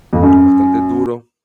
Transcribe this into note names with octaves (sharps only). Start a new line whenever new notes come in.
F2
F#2